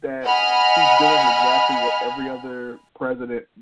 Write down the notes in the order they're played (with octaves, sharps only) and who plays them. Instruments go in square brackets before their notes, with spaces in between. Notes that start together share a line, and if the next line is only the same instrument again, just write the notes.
[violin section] D#5 F#5 G#5 B5 F6